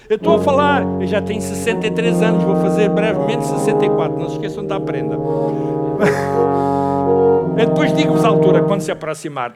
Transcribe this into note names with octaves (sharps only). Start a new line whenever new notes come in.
F#2 C#3 F3 G#3
F#3
F2 D#3 F#3
F3
D#2 C#3 F#3
G#3 C4
D#2 C#3
A#3 C#4
F#2 C#3 G#4 C5
F#4 A#4
F#4 A#4
F2 C3 D#3
D#4 F#4
G#3 C4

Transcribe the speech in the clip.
Eu estou a falar, eu já tenho 63 anos, vou fazer brevemente 64. Não se esqueçam da prenda. Eu depois digo-vos a altura quando se aproximar.